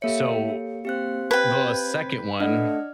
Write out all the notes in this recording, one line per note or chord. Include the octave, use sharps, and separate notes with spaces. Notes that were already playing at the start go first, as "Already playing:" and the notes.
A#3 G4 A4 C#5 E5 C#7
C4 G4 F5 F#6
B4 G5 G#6
A3 D4 D5 D#5 F#5 F6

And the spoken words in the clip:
So the second one,